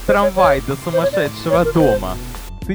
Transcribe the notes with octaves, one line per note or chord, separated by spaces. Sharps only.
C5
C#5
C#5
C5
C#5
D5
C#5
A#4
C5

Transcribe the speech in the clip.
трамвай до сумасшедшего дома ты